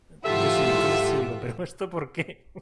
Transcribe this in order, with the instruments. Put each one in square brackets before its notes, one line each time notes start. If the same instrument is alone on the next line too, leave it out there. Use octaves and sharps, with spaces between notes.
[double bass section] G#2 E3 F#3 [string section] F4 F#5 [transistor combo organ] G4 A4 [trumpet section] E5